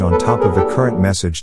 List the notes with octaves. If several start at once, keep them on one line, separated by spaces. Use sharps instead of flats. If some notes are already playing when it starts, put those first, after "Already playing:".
Already playing: A2 F#3 B3
A4 B4
A4 B4
G#4 A#4
A#2 F#3 A#3 D4 G4 A4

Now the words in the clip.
on top of the current message.